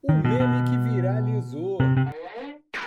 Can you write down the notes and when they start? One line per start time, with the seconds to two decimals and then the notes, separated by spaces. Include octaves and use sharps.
0.09 D#3
0.24 B2
0.40 B2
1.80 C3
1.97 C3